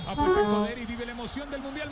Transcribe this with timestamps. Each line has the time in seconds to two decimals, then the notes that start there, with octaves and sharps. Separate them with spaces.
0.17 D4
0.26 F#4
0.34 G#4
0.42 G#3